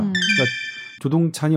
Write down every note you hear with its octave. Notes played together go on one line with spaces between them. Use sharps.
A6
G6
D7
A6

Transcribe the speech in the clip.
음. 그러니까 조동찬이